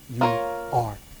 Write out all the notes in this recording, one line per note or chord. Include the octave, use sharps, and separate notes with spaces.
A#3 F4 A#4 C#5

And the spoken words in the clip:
you are.